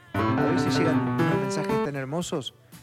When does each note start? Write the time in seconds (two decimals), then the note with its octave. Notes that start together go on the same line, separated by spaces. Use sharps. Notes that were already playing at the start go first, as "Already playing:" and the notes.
0.14 G2
0.19 A2
0.28 C3
0.38 D3
0.47 C3
0.56 D3
0.66 C3
0.75 D3
0.85 C3
0.94 B2
1.07 B2
1.19 E3
1.31 G3
1.69 A3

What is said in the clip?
a veces llegan unos mensajes tan hermosos